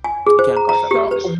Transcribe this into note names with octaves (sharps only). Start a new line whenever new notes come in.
G#5
G#4
C5
A#5
A#5
G4
B4